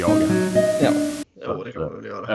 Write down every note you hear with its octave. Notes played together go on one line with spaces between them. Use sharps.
D#4
F#3
D#5
D4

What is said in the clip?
jaga. Ja, jo, det kan man väl göra.